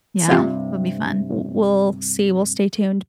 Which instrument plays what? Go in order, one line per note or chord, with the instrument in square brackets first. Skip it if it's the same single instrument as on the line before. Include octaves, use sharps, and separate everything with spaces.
[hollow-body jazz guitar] G2 C3 [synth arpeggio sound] F4 G4